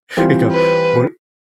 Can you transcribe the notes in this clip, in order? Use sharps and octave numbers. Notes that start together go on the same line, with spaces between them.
E3 G3 C4 F4
B4